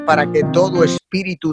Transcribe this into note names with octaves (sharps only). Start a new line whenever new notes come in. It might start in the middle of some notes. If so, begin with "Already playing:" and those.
Already playing: D4
A#2 F3
C3 D#3
C3 F3 C4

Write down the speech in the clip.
para que todo espíritu